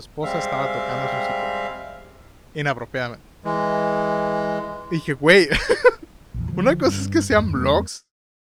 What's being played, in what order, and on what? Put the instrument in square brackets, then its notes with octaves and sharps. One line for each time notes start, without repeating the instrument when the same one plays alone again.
[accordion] G3 G#3 C4 E5 F5
[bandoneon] E3 G#3
[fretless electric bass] A#1 E2
D3 E3 F3
G2
E2 G2
E2 G3 A#3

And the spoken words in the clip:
esposa estaba tocando a sus hijos. Inapropiadamente. Y dije, güey, una cosa es que sean vlogs.